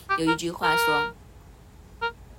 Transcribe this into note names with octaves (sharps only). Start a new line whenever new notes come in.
G4
A#4
A#4
A#4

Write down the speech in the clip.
有一句话说。